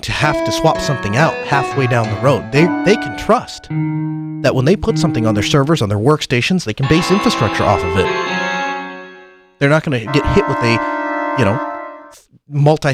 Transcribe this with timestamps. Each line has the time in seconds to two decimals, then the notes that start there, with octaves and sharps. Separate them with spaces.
0.22 E4
0.75 F#3
1.19 B3
1.52 F#4
1.71 A#2
2.04 A2
2.55 D4 E4 D#5 F#5
3.70 D#3
4.89 D#3
6.83 E3 C#5 A6
6.97 C4 C7 E7
7.67 G4 A4 E5
8.05 F3 F#4 C5 C#6 G6 G#6 C7
8.27 F#3 C#4 G#6 E7
10.07 D4 D#4 F4 E5